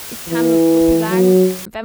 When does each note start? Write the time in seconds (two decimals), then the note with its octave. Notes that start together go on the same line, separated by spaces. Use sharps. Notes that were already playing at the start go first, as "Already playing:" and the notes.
0.29 E3
1.08 F#3